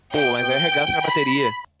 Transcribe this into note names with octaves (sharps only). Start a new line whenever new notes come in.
G5
B5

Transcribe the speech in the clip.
Pô, mas aí arregaça minha bateria.